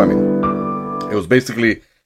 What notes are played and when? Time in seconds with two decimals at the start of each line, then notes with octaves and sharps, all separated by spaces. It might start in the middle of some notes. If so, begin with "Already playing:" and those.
Already playing: D3 G3 B3 E4
0.43 D6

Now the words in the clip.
I mean, it was basically